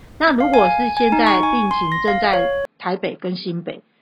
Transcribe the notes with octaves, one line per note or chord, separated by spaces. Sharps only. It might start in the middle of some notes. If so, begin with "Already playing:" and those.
F5
G#5
G#5
D#4
C#6
G#5
C6
A#6
F5
C#5